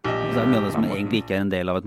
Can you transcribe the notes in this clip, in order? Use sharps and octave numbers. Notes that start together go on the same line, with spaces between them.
A#1 G4 D#5